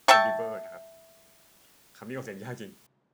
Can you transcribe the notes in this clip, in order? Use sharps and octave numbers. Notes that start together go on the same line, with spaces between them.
E5 G5 A5 C#6